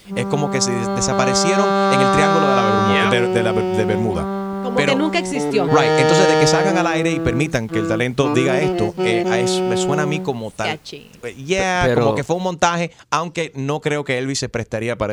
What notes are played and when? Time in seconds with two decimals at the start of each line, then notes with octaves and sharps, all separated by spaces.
0.08 G3
1.10 G3
3.14 F#3
4.15 G3
5.17 F#3
5.34 D3
5.52 C#3
5.68 D#3
6.70 E3
7.71 E3
8.22 D3
8.35 E3
8.48 F#3
8.61 F#3
8.74 F3
8.98 F#3
9.12 F3
9.24 F#3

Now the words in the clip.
Es como que se des- desaparecieron en el triángulo de la Bermuda. Yep. de, de la Ber- de Bermuda. Como Pero- que nunca existió. Right, entonces de que salgan al aire y permitan que el talento diga esto, eh, a es- me suena a mí como tal. Sketchy. Yeah, Pero- como que fue un montaje, aunque no creo que Elvis se prestaría para